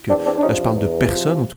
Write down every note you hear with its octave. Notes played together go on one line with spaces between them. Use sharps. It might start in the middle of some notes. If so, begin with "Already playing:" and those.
E2 C4 D4
C4 D4
D4
C3 F3 C#4 D#4
E2
C3 F3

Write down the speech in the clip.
que là, je parle de personnes, en tout